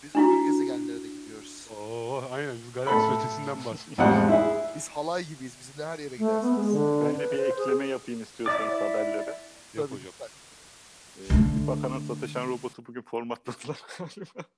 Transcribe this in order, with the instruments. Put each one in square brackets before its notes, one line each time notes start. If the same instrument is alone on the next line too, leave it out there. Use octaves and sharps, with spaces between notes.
[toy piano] D4 E4 F#4
[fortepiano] A2 A4 B5
A1 F2 A2 G3 G#3 F#5
E4 G#4
[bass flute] A3
B3
G#3
D3
B4
C5
G#4
[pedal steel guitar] E4 D5 D6
[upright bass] D3 A3